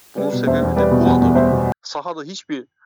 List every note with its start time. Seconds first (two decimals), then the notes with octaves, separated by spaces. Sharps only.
0.17 G3 B4 D5
0.33 B2
0.46 E2 C5 E5
0.62 E2
0.76 G3 B4 D5
0.91 B2
1.06 E2
1.21 E2
1.35 G3 C5 E5
1.51 B2